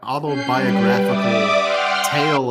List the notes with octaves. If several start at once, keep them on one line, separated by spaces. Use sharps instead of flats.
C#4 G6 C7
G3 G4 B4
D5 E5 D6 D#6
F#5 G5 C6 F6
F5 G5 C6